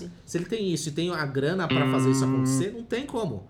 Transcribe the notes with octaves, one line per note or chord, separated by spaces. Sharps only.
C3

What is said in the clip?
sabe. Se ele tem isso e tem a grana pra fazer isso acontecer, não tem como.